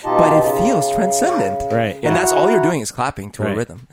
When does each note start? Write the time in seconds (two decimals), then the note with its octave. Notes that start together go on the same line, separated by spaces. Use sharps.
0.05 B2 D#4 F4 G4 D#5 A5
0.39 C#3
2.04 E4 F#4 F#5 A#5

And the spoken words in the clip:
But it feels transcendent. Right, And that's all you're doing is clapping to a rhythm.